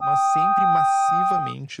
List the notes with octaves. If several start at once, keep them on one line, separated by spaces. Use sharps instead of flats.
G5 D#6